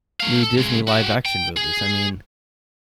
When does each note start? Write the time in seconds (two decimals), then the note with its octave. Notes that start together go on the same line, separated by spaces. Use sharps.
0.20 A3 F5
0.43 A4
0.57 C#3 G#3
0.88 F#4 G4
1.26 G5
1.57 G#4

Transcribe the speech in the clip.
new disney live action movies. I mean